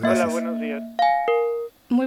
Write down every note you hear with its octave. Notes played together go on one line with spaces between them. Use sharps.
A#3 E5
F5 G#5
A#4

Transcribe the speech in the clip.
gracias. Hola, buenos días. Muy